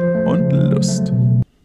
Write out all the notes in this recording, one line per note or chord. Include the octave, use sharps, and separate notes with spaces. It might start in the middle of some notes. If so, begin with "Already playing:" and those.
Already playing: F3 C5
A3
C#3
F#3
A3
B2